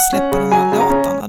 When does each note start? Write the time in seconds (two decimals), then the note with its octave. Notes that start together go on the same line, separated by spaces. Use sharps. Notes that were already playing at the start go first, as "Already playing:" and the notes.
Already playing: F#5
0.13 C#4
0.32 C#3
0.52 F#3 G#5
0.72 C#3
0.80 A#5
0.90 C#4